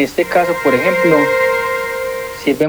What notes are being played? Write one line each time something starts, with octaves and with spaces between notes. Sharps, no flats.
A#4 C5